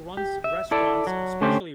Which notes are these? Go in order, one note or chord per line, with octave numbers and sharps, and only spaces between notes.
G4
E5
E4 A4 D5
F#3
D3 A3 C#4 G4 C5